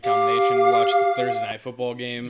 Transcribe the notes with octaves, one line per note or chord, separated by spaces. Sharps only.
G4 F5